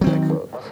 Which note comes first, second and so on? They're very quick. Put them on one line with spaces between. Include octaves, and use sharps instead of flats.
F#3 C4 D#3